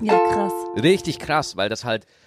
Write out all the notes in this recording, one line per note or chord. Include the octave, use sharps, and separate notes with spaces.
F4 A4 A5